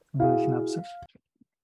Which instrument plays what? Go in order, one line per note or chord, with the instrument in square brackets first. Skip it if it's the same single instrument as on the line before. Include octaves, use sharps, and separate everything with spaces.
[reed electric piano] E4 F#4 G#4 [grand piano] F5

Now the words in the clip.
Schnapse?